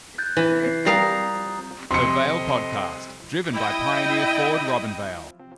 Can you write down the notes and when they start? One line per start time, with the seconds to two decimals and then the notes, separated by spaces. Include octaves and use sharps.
0.18 F#6 G6 A6
0.37 E3
0.64 C7
0.86 G3 A#4 F5 A#5 D#6 A6
1.91 F2 C3 C4 A4 D#5 C6 C#7
3.54 E4 D#5 G5